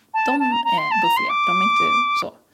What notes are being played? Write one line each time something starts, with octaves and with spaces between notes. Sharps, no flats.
A5
A5
A#5
A#5
C6
A5
A#5
C6
D6